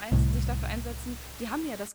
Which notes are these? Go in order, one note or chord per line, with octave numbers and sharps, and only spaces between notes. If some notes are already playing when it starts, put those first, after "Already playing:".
C2 A2